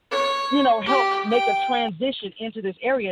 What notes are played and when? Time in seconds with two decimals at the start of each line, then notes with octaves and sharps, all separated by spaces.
0.11 C#5
0.86 G4
1.31 G5